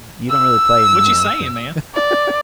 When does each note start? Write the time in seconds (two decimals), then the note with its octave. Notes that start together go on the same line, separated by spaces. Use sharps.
0.30 E6
1.94 D5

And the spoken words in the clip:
you don't really play anymore. What you so- saying, man?